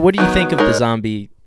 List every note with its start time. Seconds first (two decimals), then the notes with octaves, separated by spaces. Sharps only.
0.18 D#3 F#3 B3
0.58 G#3 D#4 A#4 C#5